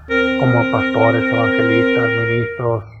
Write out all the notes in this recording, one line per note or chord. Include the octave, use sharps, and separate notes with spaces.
C4 A#4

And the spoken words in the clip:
como pastores, evangelistas, ministros,